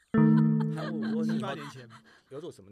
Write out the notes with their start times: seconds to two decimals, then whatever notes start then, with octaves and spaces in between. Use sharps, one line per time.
0.14 D#3 A3